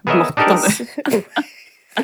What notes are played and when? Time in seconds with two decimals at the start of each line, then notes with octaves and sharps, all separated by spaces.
0.07 B3 G#4 A#4 C#5 D#5 E5
0.37 D4 D#4 G4 A4 A#4 D5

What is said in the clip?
Blottade.